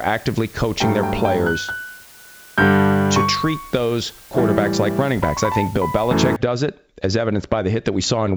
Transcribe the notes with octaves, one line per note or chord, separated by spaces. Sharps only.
G2 F#3 A3 G5
G5
G5
F#6
F#6
G2 D3 G3 G6
C#6
A2 E3 G3
B5
C#6
B5
A5
B5
F#2 E3 A3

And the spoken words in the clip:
actively coaching their players to treat those quarterbacks like running backs. I think Bill Belichick does it, as evidenced by the hit that we saw in